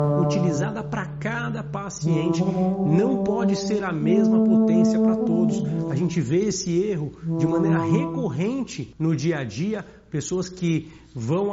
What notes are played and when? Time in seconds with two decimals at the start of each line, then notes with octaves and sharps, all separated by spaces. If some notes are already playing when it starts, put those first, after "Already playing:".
Already playing: D3
0.77 D3
2.01 D3
2.06 E3
2.38 F#3
2.45 G3
2.53 F#3
2.70 G3
3.99 A3
5.19 B3
5.27 A3
5.49 G3
5.59 D3
5.71 E3
7.21 E3